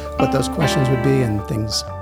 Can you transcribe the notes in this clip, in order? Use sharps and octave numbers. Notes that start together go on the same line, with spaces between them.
C4
G#3 C#4 E4 F4 G4 D5